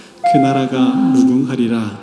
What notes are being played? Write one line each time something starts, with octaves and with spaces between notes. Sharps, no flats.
F5
C4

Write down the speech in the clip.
그 나라가 무궁하리라.